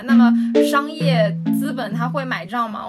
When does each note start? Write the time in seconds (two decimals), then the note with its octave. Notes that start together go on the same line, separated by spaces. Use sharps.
0.09 A#3
0.55 D4 A4 D5
1.00 E3
1.46 A3 C#4
1.91 E3